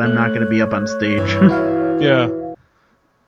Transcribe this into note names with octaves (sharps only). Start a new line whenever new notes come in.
A3 C#5 F#6
G2 E3
E4 F#4 F5